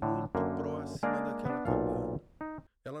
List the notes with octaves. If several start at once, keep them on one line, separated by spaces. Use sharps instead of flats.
A2 D3
F#2 D3 A#3
G#3 A#3 D4 G#4 A#4 D5
B3 D4
B1 A#2 A4 F5
D#4